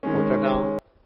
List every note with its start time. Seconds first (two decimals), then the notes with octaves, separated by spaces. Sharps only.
0.03 D#3 G#3 C#4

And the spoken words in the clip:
పుట్టడం